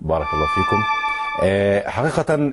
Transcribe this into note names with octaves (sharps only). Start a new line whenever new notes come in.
A5 D6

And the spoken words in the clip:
بارك الله فيكم. آه، حقيقة